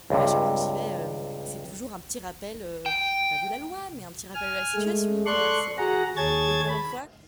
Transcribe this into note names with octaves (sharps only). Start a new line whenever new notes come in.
C#2 G2 C3
G5
G#5 F6
G#3 A3
A4 D5 C6 C#6 F#6
F#4 G#4 F#5 A#5
D#2 G#4 C#5 A5 G#6 A6
B5